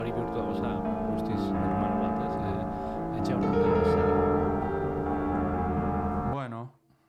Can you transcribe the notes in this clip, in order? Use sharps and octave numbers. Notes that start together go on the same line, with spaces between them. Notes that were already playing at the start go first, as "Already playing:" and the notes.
Already playing: A1 A3 A#4
E3
G2
A1
A3
E3
G2
A1
A3
E3
G2
A1
A3
E3
G2
E1 A4
A#4
E1 A4
A#4
D3 A4
A#4
D2 A4
E1 G4
E1 G4
D3
D2
E1
E1
D3
D2